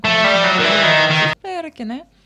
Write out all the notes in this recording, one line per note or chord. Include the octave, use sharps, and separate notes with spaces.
A3
G3
F#3
D#3
E3
D#3
D#3